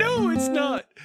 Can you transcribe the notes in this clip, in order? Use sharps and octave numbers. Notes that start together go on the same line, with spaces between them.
A#3
C4